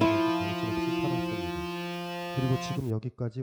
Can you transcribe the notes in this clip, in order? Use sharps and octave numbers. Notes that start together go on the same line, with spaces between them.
F3 E4 F4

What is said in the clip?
하면서 정신없이 살았습니다. 그리고 지금 여기까지